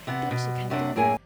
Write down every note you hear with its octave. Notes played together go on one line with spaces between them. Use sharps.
C3 B3 F#5
B2
F#2 C3 D4 F#5
F#2 A2 A#3 G#4 G#5